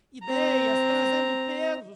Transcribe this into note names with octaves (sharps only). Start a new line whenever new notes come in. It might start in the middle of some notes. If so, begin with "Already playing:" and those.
C4 A#5